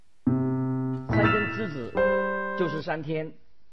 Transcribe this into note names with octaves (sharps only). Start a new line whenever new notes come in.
C3
B1 A2 B6
E6 F6 A6 B6 E7 F7
G3 C5